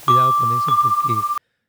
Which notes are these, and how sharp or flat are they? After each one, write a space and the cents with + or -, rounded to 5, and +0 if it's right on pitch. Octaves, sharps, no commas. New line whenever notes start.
D6 +0
D6 +20